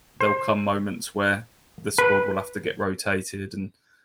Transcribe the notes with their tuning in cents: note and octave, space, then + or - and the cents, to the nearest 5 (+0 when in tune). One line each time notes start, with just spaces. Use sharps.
C5 +20
B4 -15